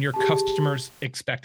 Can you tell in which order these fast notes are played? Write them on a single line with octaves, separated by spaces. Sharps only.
A5 G4 G#4